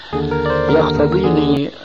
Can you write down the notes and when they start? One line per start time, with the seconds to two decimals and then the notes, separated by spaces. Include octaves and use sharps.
0.13 D#2 D3 G#4
0.31 A#4
0.46 D5
0.50 C5
0.68 D#2 D3 A#4
1.24 D#2 D3 G#4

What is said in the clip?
يقتضيني